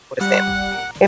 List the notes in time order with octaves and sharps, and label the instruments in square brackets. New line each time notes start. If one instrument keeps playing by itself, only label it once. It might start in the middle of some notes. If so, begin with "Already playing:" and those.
[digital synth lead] G3 [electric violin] F#5